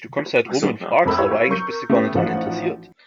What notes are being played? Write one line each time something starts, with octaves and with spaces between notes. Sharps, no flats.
F2 A4 A#4 B5 E6
E4 G4 B4 C#5 F5
A#4 C#6 G6
A3 B3 C#4 G4
A1 E3 F3 D#4 F#4 F#5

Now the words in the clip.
Du kommst halt rum so, und ja, fragst, ja. aber eigentlich bist du gar nicht dran interessiert.